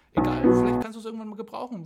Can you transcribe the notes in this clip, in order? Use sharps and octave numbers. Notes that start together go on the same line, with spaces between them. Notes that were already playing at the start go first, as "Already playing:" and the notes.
B1
B2 F#3 B3